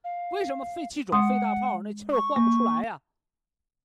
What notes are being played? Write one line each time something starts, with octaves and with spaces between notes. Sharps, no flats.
F5
G#3 F#5 C6 D#6
C#6
A#3